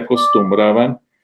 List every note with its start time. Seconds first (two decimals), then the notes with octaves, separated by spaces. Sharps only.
0.15 D5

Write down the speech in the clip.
acostumbraban